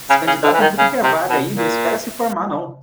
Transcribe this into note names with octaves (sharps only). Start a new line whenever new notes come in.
C#3
C#3
D3
E3
D#3
C#3
C3
B2
A#2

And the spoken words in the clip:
Se candidata em tudo que é vaga aí, não espera se formar, não.